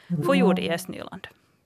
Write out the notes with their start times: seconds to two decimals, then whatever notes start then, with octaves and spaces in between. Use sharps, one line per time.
0.10 F3
0.17 D3
0.24 F4
0.31 F#3